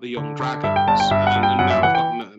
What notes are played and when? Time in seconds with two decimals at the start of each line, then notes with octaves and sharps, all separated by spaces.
0.17 D3
0.40 D3
0.63 G2 E5
0.76 G5
0.88 G1 A5
1.00 G5
1.11 G2 E5
1.27 F#5
1.35 G2
1.43 G5
1.59 F#2 F#5
1.70 E5
1.83 E3 F#5
1.95 G5